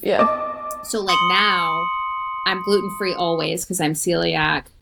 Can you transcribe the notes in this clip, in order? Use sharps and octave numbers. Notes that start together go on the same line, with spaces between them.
D#5 A5 D6
C6 D#6 C#7 F#7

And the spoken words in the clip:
Yeah. So like now I'm gluten free always because I'm celiac,